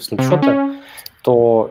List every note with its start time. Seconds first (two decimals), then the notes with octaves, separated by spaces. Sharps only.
0.18 C3
0.30 D3
0.42 C#4